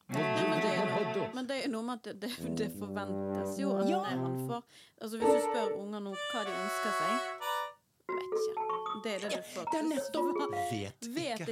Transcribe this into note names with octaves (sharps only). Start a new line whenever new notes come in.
F#3 A3
E2
G2
G3
C3
D4 A4 A#4
D5
F#4 C#5 E5
B4 D5 A#5
F#4
A4
A5
C#6
D#6
D#5
A#5
C#5
F4
G#4
F5